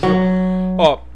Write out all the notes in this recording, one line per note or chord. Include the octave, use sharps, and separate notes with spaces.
F#3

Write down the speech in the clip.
viu? Ó,